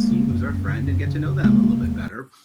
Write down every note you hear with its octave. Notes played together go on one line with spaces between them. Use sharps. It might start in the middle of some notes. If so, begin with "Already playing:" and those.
Already playing: G#3 A#3
C#3
F#2
F#2
C#3
F#2
C#3
C#3
C3 G#3 A#3
C3
E2